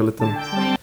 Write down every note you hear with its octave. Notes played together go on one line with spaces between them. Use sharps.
D3 A5
G5
G3 C4 A5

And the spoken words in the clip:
en liten